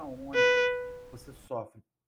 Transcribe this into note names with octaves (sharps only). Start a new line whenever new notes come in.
B4